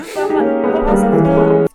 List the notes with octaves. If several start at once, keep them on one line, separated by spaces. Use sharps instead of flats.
G4
G#4
D#4 G4
A#3 C#4
G#3 B3
B3
G3 A#3
A#3
E3 G#3
C#4
G#3 B3
G#3